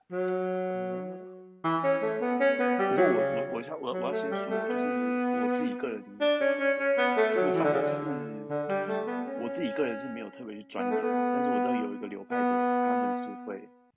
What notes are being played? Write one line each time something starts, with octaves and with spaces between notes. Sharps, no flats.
F#3
E3
C#4
A3
B3
C#4
B3
G3
F#3
C#3
F#3
A3
G3
A3
B3
D4
C#4
C#4
C#4
B3
A3
F#3
E3
D3
C#3
D3
D3
G3
A3
B3
C#4
B3
A3
B3
B3